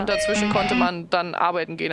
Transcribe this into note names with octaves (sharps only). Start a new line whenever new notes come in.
D#5
G#3
D#2 F#5
B3